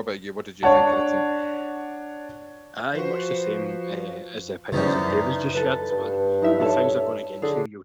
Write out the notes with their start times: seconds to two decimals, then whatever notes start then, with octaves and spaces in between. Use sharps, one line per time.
0.63 D4 C#5 F#5 A5
2.95 F3 F#4 B4 C5
4.72 F#2 C#3 E3 F3 D4 D#4
5.54 A4 B4
5.91 G2
6.42 D#4 E4 E5
6.60 A4 C#5 A5
7.42 D3 G#4